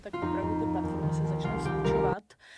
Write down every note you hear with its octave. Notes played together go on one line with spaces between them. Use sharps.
F4
F2 D#4
F2
F2
D#2
D#3
D#2
C2 F4
C2 G4
C2 A#4